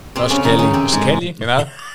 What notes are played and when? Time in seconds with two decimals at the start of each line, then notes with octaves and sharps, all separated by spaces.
0.16 C3 C4
0.30 C#3 C#4
0.44 D#3 D#4
0.59 C#3 C#4
0.73 C3 C4
0.92 G#2 G#3